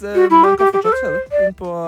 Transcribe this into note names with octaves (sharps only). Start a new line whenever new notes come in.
F#4
E4
G4
G4
G4
A4
C5
D5